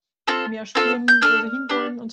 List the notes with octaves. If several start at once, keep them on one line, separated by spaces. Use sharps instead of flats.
C4 F4 A4
C4 F4 A4
G6
D4 A4 F6
D4 G4